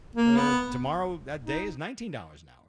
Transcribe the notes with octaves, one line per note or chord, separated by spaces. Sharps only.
A#3
B3
D#4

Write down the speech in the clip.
uh, tomorrow that day is $19 an hour.